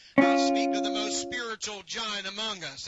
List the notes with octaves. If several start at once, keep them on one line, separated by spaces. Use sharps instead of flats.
C#4 F4